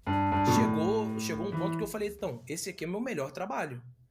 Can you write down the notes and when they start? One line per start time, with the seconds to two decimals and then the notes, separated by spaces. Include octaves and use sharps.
0.07 G2
0.32 G2
0.47 B2
0.55 A2
1.52 E3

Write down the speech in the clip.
Chegou, chegou um ponto que eu falei, então, esse aqui é meu melhor trabalho